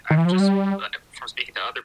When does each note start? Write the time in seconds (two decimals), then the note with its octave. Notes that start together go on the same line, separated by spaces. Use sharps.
0.10 D#3
0.18 E3
0.25 F3
0.32 F#3
0.40 G3